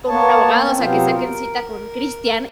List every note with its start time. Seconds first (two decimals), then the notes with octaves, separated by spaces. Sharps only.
0.08 A#3 B3 C#5 A5
0.60 C4 C#4
0.79 C3 F#3 B3 C4 F4 C5
1.11 A#4